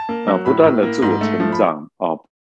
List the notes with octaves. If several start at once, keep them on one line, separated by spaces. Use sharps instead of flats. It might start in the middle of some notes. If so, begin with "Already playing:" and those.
Already playing: A5
A#3
F#3
A2 B5
A2
A#3
G#2
A3
F3
B5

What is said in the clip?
呃，不断的自我成长啊，